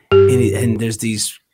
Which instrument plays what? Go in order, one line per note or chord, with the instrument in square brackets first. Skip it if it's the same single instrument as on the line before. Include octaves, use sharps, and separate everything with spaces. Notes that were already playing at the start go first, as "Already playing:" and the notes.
[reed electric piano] G2 [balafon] G4